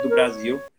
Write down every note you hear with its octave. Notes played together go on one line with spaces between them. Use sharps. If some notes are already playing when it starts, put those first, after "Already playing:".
Already playing: C#5
A#4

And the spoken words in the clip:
do Brasil